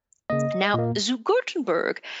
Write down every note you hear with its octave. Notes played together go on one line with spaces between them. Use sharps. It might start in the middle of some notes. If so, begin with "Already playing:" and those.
C#3 A#3 D#5
A#2 A#3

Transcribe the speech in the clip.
Now, zu Guttenberg